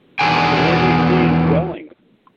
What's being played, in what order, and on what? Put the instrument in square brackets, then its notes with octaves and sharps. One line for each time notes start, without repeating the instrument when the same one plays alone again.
[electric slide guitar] E2 B2 D#3 D4 G5 G#5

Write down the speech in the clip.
So where do you see it Well- going?